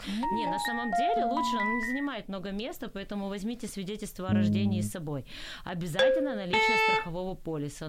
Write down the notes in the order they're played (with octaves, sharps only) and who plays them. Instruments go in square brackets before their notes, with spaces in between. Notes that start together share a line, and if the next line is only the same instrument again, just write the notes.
[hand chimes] A#5
G#5
A#6
F5
A#3
B5
B6
A#6
[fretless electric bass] G#2 G#3
[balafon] C5
[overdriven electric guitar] A4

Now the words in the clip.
Конечно. Не, на самом деле лучше, он не занимает много места, поэтому возьмите свидетельство о рождении с собой. Обязательно наличие страхового полиса полиса.